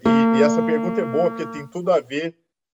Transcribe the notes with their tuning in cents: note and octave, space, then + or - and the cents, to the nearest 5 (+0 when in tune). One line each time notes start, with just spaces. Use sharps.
A#3 -40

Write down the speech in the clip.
E, e, essa pergunta é boa porque tem tudo a ver